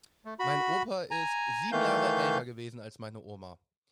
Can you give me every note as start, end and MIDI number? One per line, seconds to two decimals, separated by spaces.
0.25 0.34 57
0.39 0.83 66
0.39 0.83 83
1.11 1.70 80
1.11 1.70 82
1.72 2.38 51
1.72 2.38 52
1.72 2.38 57
1.72 2.38 77
1.72 2.38 91